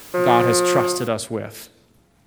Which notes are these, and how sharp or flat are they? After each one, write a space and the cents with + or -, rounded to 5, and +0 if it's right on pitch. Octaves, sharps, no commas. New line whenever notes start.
F3 +35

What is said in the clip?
God has trusted us with?